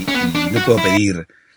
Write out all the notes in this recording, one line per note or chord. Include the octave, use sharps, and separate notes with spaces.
C#4
B3
D4
F#4
E4